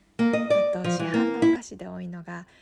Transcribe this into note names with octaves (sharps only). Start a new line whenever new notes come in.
A#3
D#5
D5
F3
E3
A#3
E4